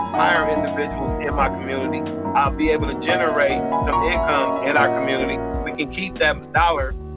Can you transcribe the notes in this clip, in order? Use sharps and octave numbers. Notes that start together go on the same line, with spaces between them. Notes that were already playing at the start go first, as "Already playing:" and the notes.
Already playing: F#2 G#5 A#5 B5
D#3 A#3 D#5 F#5
D#5
F#2 E5
D#3 A#3
F#2 E5
D#3 A#3
F#2
D#3 A#3
A#2 D#5 F#5
E5
A#3 C#4 D#5 F#5
G#5 B5
A#2 A#5 C#6
E5
A#3 C#4 D#5
E5
A#2 D#5 F#5
A#3 C#4